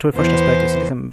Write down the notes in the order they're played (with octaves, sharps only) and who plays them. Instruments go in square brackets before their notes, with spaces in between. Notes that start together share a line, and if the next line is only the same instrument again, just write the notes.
[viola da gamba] E2 B3 C5